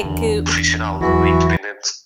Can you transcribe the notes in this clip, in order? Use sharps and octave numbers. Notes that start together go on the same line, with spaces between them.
E2 D3
E2 E3 F#3 E4 F#4